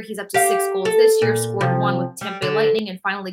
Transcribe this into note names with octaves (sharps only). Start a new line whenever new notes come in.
G4 F5
A4
A#2
C3 F3
G3
D3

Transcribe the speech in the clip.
He's up to six goals this year, scored one with Tampa Bay Lightning, and finally